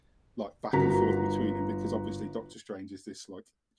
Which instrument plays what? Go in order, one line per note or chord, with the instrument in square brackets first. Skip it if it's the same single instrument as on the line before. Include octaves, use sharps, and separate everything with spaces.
[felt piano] G1 F#4 A#4 A#5 B6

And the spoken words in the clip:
like back and forth between them because obviously Doctor Strange is this like